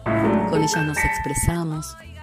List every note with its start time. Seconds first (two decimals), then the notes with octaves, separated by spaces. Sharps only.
0.06 C#2 A2 E5
0.23 F#3 G#3 A3 D4
0.40 A#5
0.55 A4
0.74 G6 E7
0.96 A5 A#6 B6 C#7